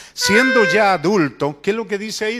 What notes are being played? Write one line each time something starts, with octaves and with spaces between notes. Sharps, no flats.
B4
C5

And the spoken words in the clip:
Siendo ya adulto, ¿qué es lo que dice ahí?